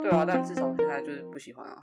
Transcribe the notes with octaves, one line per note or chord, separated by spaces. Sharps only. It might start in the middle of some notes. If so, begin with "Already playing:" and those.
Already playing: D#4
F3
C4
C4
A#4